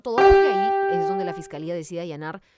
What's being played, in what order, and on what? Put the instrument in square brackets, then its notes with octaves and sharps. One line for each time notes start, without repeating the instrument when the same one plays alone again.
[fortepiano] G4 G5